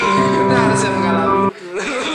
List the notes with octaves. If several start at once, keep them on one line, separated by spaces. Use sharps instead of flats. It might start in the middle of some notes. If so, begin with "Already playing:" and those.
G3 C6
C3
G3
C3
C3
G3
G3
G3
G3 D6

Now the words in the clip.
benar saya mengalami itu